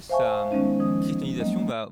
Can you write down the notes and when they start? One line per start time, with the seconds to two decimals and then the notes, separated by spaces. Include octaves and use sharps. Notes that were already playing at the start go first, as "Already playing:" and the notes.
0.09 C5 E5 F5 G#5 A5 C#6
0.51 D#3 G#3 B3 C#4 D#4
0.80 D#3 F3 D#6
1.40 D#3 F#3 G#3 A#3 D#5